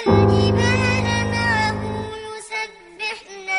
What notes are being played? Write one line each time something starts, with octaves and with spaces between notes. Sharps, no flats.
G#1 E2 G4